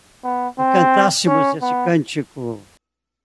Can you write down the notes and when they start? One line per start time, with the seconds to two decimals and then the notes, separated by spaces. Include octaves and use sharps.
0.24 B3
0.59 C4
1.27 C#4
1.62 B3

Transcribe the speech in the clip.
que cantássemos esse cântico